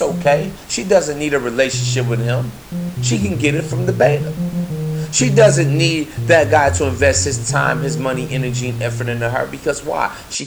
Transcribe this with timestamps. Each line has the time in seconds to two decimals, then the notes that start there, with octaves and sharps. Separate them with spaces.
0.10 F3
0.25 D#3
1.73 B2
2.72 F3
2.97 B2
3.21 F#2
3.34 A#2
3.46 C#3
3.58 D#3
3.71 B2
3.88 A#2
4.03 C#3
4.20 D#3
4.37 F3
4.53 F3
4.70 D#3
5.19 C#3
6.17 A#2
6.42 G#2
6.67 F2
6.83 F#2
7.00 F2
7.15 F#2
7.32 A#2
7.49 C#3
7.66 D#3
8.14 D#3
8.31 C#3
8.48 B2
8.64 A#2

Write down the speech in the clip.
okay. She doesn't need a relationship with him. She can get it from the beta. She doesn't need that guy to invest his time, his money, energy, and effort into her because why? She